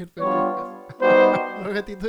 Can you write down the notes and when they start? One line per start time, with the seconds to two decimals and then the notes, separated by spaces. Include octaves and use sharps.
0.20 G3 B3 D4 F4 C#5
1.01 G3 B3 D#4 F#4 C5